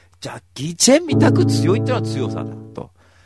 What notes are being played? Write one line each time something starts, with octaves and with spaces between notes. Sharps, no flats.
A2 C#3 D4 G#4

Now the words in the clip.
ジャッキー・チェンみたく強いってのは強さだ。と。